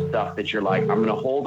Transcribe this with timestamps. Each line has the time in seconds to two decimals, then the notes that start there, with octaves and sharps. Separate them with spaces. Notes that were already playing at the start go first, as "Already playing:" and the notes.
Already playing: F#2 D3 F3 A4
0.67 C3 D#3 F#3 A3 A#4
0.77 A4
0.87 G#4
0.97 A4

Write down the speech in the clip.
stuff that you're like, I'm going to hold